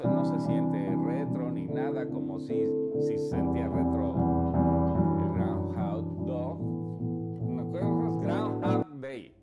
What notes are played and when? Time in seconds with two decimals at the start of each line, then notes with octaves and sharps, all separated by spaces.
0.03 C3 E3 G3 D4
0.45 C3 E3 G3 D4
0.86 C3 E3 G3 D4
1.26 C3 E3 G3 D4
1.68 D3 A3 C4 E4 A4
2.08 D3 A3 C4 E4 A4
2.49 D3 A3 C4 E4 A4
2.90 D3 A3 C4 E4 A4
3.31 E2 C3 E3 G3
3.72 E2 C3 E3 G3
4.13 E2 C3 E3 G3
4.53 E2 C3 E3 G3
4.95 F#2 E3 G3 D4
5.35 F#2 E3 G3 D4
5.76 F#2 E3 G3 D4
6.17 F#2 E3 G3 D4
6.58 A2 E3 B3
6.99 A2 E3 B3
7.40 A2 E3 B3
7.81 A2 E3 B3
8.21 A2 F#3 B3 D4
8.62 A2 F#3 B3 D4